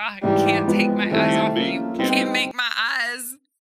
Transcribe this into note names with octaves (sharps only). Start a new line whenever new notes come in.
G#2 E3 G3 G#3
F3 G#3 B3
D#3 G3 A3 C4 E4
F3 A#3 C#4
G3 B3 C4 D#4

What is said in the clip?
can't take my eyes Can't off make- you. can't Can't, make my eyes